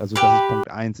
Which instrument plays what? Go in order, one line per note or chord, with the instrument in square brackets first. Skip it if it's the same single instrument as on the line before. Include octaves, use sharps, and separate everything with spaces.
[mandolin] G4 B4